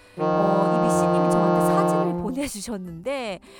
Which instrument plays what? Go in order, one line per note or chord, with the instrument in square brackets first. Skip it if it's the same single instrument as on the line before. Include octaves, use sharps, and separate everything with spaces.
[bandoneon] D#3 [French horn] F3